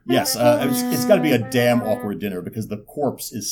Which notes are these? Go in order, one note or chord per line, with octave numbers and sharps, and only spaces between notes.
F4
D4
C4
D4
B3
C4
B3
G#3
B3